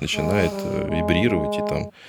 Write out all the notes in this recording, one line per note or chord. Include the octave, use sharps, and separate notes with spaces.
G#3
G3
G#3
G#3